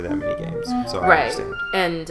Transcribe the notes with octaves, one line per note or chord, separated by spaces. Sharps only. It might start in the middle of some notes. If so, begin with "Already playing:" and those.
D4
D5
E3
A#4
B3
A#2
F#5
A5
G4
F6
F5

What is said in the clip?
that many games, so I Mm-hmm. right understand. and